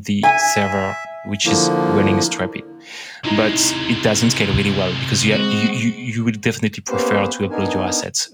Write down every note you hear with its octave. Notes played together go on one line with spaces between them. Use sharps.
E5 G#5
D3 F3 A#3 E4
C3 G#3 D#4 E4 A#5
G#3 C4 F#4
A#3 B3 C#4 G4 B4 C5
C4
B3 D4 D#4 A#4 G#5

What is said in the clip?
the server which is running Strapi. But it doesn't scale really well because you, you, you will definitely prefer to upload your assets